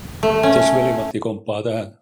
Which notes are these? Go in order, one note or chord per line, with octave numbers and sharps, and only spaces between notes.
A3
C#4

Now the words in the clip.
Miten Velimatti komppaa tähän?